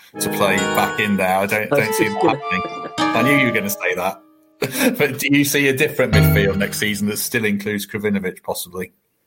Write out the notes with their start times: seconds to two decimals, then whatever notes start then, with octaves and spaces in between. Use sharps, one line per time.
0.14 G#2 B2 D#3 A4 G#5
0.58 F#4 A#4
1.83 A4 B5
2.41 F5 D6
2.98 D#4 G#4 D5
6.13 F2 D#3 E5 F6 C#7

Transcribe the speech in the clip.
to play back in there. I don't, I don't see that gonna... happening. I knew you were going to say that. but do you see a different midfield next season that still includes Krovinovic possibly?